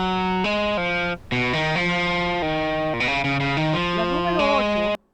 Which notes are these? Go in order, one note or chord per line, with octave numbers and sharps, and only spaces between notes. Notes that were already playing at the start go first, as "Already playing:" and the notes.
Already playing: F#3
G#3
F3
B2
D#3
F3
D#3
A#2
B2
C#3
C#3
C#3
D#3
F3
G#3